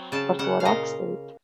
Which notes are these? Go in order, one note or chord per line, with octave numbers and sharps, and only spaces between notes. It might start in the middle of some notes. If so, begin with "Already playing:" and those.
Already playing: F#3 C4
C#3 A5
C#3 F#5
F5
A#2 D#5